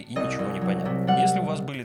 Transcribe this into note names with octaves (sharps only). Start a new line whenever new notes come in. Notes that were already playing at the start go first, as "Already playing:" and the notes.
C2 D#5
C2
F#3
C3
G3 F#5